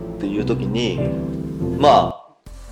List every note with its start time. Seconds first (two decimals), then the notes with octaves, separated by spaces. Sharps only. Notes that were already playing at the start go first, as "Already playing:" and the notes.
Already playing: A1 A2 F3 A3
0.37 C2 C3 G3 B3
0.98 D2 C3 E3 G3 D5
1.60 E1 E2 C3 F3